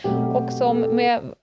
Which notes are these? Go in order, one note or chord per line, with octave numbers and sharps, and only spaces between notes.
B2 F#3 A3 C4 G4
A4